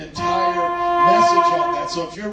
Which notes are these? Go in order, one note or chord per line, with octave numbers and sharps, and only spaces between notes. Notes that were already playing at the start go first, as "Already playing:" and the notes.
F4
F4